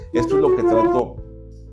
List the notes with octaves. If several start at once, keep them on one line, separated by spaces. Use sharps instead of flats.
E4
G4
F#4
F4
E4
F4